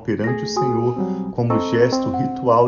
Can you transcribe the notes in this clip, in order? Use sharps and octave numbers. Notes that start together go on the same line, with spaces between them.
A3 G#4 A#6
F#4 G#5 D#6
F#3 G3 C4
C4 A4 D#5 A#5 C#6 E6
C4
F#5